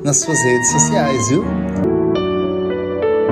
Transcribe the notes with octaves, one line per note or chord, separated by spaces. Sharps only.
A#5
D#2 D#3 A#3 A#5
C6
D#2 D#3 F#3 A#3 C#4